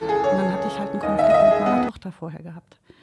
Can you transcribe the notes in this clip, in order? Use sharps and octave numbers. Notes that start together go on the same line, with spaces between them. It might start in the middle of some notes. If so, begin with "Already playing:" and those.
Already playing: C#2 C#3 E3 A4
G#4
C#5
D#2 D#3 D#5
E5
D#5
E5
G#4
B3